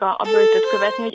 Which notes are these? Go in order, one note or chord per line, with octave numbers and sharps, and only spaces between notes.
A4
C5